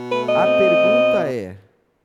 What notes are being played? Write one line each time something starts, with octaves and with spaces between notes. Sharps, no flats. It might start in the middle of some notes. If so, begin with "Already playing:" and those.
Already playing: B2
A3 B4
D#5
C4
B2
B2